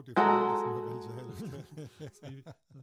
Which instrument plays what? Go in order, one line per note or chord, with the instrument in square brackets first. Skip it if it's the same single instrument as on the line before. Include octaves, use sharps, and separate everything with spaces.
[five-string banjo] G#3 F#4 A4 A5 A#5